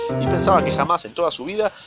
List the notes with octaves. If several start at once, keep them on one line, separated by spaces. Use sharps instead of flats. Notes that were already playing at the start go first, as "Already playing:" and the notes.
Already playing: A#4
C3
F2 G4
G3
D#3 C5